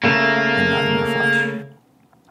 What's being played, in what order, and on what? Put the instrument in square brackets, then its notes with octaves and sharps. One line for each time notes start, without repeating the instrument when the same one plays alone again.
[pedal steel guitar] C#3 A3 [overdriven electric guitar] A#3